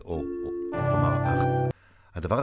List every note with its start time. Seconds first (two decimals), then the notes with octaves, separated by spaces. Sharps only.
0.12 C#4 F4 A4
0.73 A1 G2 C3 D4 G5 A5
1.25 C#4 F#4 B4 G5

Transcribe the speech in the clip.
או, או כלומר, הדבר